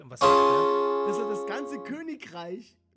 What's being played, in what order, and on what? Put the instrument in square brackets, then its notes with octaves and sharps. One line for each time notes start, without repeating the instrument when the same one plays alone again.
[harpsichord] C#4 F4 G#4 A5